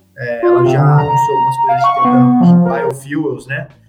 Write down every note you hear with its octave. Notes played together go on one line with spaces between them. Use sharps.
F4
C3
D3
A#5
F5
C#6
B3
F3
A#4